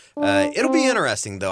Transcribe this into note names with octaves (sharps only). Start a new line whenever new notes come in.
D4
C4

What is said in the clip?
uh, it'll be interesting, though.